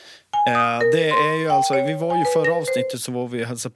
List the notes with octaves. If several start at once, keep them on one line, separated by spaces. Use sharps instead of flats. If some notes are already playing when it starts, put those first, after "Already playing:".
G#5
D#6
A#4
C6
G5
C#5
G#5
B4
A#6
C5